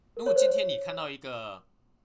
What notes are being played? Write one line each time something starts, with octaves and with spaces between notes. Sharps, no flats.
A#4
C#5
C5
C#5